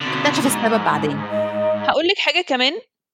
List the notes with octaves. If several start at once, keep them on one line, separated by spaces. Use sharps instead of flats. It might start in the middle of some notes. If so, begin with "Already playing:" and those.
B2 D3
G#2
D#5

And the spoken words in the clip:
اكتشف السبب بعدين. هقول لك حاجة كمان